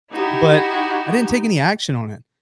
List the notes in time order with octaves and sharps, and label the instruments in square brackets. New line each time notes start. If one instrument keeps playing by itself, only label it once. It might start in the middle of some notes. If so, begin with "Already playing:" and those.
[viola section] D#4 G4 [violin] E4 F#4